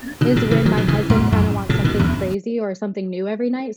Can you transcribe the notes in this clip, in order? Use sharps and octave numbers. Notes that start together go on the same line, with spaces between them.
B2 D#3
A2 C#3
C#3 E3
D#3 F#3
B2 D#3
C#3 E3
G#2 B2
F#2 A2
A2 C#3
B2 D#3
E2 G#2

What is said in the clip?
is when my husband kind of wants something crazy or something new every night.